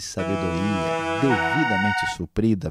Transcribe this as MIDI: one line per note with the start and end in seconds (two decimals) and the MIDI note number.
0.19 1.89 52
1.30 2.11 78
1.30 2.11 82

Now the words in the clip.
sabedoria devidamente suprida